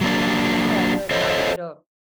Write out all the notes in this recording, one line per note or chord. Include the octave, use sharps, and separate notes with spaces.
F#3 A#3 D4
A4 C5 C#5 D#5